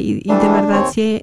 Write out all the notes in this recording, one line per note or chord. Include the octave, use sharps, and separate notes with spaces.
E3 G3 A3 D4
D#2 C4 C#5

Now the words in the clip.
y, y de verdad, si